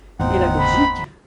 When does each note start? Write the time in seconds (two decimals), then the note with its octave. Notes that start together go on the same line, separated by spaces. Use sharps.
0.20 G1 E2 A2 B3 C4 D#4 F#5
0.59 B5